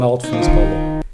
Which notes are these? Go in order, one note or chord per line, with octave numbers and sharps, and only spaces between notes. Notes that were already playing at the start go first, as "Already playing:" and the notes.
D#4
F3
D#3